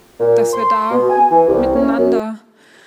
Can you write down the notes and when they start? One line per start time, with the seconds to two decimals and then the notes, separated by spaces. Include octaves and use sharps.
0.19 A#2
0.54 C6
0.90 B2
1.10 G#5
1.31 E3
1.48 C2
1.74 C#4
1.98 F#2